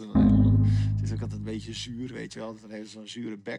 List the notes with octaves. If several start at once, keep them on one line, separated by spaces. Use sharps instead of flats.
G#1 G#3 B3 C4